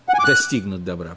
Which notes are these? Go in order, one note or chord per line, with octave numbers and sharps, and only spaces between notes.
F#5
G#5
D6
F#6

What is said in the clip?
достигнут добра.